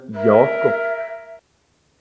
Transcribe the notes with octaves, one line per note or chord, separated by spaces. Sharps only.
A#4 E5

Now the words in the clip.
Jakob.